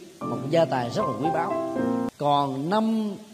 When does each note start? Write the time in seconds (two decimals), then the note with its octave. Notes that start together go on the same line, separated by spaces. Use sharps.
0.21 C3 F3 A3 D4 D5 D6
0.99 C5 C6
1.24 G4 G5
1.50 E4 E5
1.76 A#2 F3 A#3 C4 C5